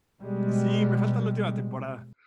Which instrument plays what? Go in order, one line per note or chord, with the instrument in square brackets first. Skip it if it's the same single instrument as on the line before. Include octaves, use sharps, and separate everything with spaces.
[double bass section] B2 G3 G#3